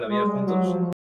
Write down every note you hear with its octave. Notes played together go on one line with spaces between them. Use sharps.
G#3
G3
F#3
F3